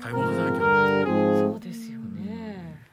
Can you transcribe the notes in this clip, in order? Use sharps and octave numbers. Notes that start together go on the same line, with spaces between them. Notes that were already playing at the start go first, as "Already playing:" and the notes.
G#2 F3 C4 A#4
G2 D3 G3 A#4
G#2 F3 C4 G#4